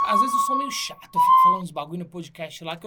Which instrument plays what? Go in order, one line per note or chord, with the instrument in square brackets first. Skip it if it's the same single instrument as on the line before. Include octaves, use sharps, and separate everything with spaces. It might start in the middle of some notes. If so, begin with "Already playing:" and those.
Already playing: [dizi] C#6
B5
C6